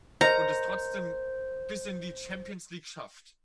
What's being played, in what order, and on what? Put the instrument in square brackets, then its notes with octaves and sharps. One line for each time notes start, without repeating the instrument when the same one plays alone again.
[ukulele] A#4 D#5 [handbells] C5 [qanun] A#5